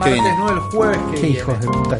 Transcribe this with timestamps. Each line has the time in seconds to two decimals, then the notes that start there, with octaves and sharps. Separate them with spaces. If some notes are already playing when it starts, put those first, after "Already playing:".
0.19 A#5
0.49 C#6
0.78 C#2 C#3 F3 G#3
1.67 C3 G3 A#3 C6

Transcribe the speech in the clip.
martes viene. 9, el jueves que Qué viene. hijos de puta